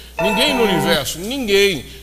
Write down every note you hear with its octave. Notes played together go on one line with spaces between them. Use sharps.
A#4 B4 E5 A5
G3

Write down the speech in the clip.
Ninguém no universo, ninguém